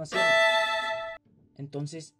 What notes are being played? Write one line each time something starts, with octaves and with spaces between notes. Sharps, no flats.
E5 A5